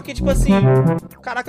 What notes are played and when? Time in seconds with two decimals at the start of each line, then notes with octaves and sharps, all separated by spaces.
0.18 B1
0.33 E1
0.48 G3
0.62 C3
0.85 E3